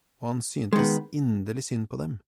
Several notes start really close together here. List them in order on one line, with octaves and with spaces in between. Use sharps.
G#3 D#3 B3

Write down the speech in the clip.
og han syntes inderlig synd på dem,